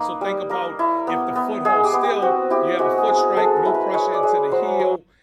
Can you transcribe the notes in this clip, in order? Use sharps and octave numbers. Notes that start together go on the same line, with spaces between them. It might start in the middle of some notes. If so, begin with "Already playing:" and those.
Already playing: A#3 D#4 B4
G3
A#3 A#4
E4
B3
B3
G#3 G#4
G4
B3
G4
C4 F#4
E4 G4
G#3 F#4
G#4
G#3
G#4
G#3 A4
A#4
E4
B4
G#3 C#5
D5
G#3
F#3 C5
F#3